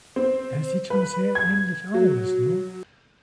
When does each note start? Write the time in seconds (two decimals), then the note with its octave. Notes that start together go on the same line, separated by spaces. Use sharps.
0.16 C4
0.90 B4
1.35 G#6
1.94 F#3